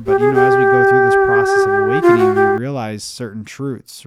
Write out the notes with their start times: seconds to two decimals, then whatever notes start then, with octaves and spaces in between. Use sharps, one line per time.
0.07 G4
0.19 G#4
0.34 G4
2.02 F4
2.18 F#4
2.35 G4